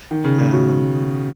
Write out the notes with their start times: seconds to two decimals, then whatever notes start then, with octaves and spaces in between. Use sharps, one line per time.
0.11 D#3
0.24 C#3
0.38 C#3
0.53 B2